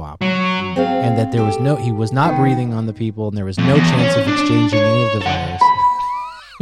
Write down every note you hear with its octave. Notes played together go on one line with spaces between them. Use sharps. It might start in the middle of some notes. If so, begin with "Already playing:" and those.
F#3
C4 G#4 F5
G4 A4
D#3 B3
F2
E2
C#4 C#5
D4
C#5
A4 F#5
B5